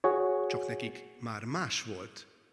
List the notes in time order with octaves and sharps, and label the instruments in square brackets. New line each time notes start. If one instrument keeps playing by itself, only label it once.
[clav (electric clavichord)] F#4 G#4 C#5